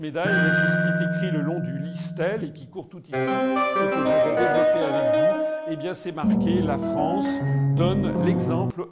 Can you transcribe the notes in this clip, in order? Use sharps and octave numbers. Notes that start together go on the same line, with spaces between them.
D#3 F3 D#5 F#6 G6
C3
C4
D5
G3
C4
D#4
A#2
B3
D#4
C#4
D#4
D#4
D#1
E4
E5
C#4
A#6
C#3
G#1
G#2
F3
B2